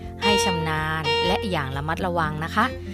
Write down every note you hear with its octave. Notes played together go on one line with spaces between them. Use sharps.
A#4
A#4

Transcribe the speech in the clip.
ให้ชำนาญและอย่างระมัดระวังนะคะ